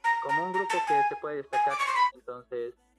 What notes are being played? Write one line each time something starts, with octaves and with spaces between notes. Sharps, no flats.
A#5
A#5
A#5
A5
G#5
G#5
D6
C#6
C6
B5